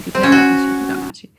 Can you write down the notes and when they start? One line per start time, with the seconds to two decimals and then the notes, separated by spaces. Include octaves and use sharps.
0.15 C4
0.23 C#4
0.32 F#4